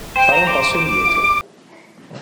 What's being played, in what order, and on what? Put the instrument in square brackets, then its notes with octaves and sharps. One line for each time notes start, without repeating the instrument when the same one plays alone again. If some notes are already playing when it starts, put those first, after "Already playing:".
[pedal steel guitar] C5 [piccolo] G5
[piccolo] A#5
D6
D6